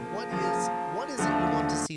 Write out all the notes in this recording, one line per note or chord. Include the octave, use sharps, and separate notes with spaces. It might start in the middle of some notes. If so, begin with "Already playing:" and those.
Already playing: C#3 F3 A#3
C#3 F3 A#3
D#2 D3 F3 A3